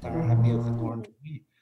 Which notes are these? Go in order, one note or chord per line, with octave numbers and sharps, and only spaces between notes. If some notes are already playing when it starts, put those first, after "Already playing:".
F2
E3
A#2